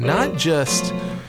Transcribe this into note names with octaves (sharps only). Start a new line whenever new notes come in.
C2 G2 B2 F#3 C4
D4
F3 F#3 A3 B3 F4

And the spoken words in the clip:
Not just,